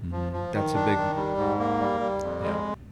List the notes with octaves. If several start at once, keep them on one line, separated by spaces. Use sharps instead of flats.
F3
F3
D#3
D4
D#3
G3
G#2
A#3
G3
G3
F2
G#3